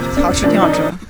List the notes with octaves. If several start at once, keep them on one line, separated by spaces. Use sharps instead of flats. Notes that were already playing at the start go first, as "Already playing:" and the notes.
Already playing: C3 F3 A#3
D4
C3 F3 A#3 D4
D#4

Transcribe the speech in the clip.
好吃，挺好吃的。